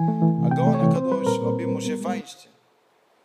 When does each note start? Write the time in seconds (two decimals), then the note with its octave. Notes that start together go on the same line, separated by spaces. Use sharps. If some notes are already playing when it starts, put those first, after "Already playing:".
Already playing: E3 G#5
0.08 A3
0.22 E3
0.37 C3
0.51 C3 G5
0.67 A3
0.75 C#5
0.82 E3
0.96 C4 C5
1.11 G3 B4
1.27 A#2 A#4
1.41 A#2
1.55 C4
1.71 G3
1.85 B3
2.01 G#3